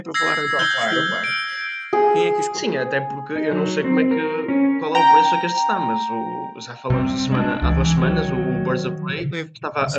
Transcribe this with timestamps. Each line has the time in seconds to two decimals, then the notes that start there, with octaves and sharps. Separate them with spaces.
0.14 E6 G#6 A#6 C7
0.59 E6 F6 G6 G7
0.88 F6
1.24 D7
1.93 G#4
3.35 D#4
3.51 F#3
3.84 C4
4.11 A#4
4.48 C#4
4.95 G5 A#5
6.90 C3 G3 C4
7.32 G#3 A#3 D4
7.62 C#2 E3
7.85 E3
7.98 D#3 F#3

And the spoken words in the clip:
Para falar daqui claro, de claro, filmes. Claro. Quem é que os compra? Sim, até porque eu não sei como é que qual é o preço a que este está, mas o, já falamos a semana, há duas semanas, o, o Birds of Prey estava Sim.